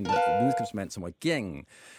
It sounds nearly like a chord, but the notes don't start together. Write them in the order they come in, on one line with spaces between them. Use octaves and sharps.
A#4 A5 B4 F5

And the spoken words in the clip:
en øh, videnskabsmand, som regeringen